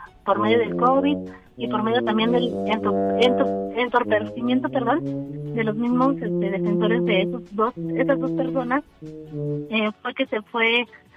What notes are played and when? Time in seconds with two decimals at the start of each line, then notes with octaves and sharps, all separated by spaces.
0.34 A2
0.64 F2
0.95 F#2
1.58 B2
1.88 A#2
2.20 F2
2.50 G2
2.81 G2
4.05 G#2
4.36 B2
4.67 C3
4.99 C#3
5.29 D3
5.91 E3
6.21 F3
6.53 F3
7.77 E3
9.01 D#3
9.32 D3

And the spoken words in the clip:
por medio del COVID y por medio también del entorpecimiento, perdón, de los mismos este, defensores de esos dos, esas dos personas, eh, fue que se fue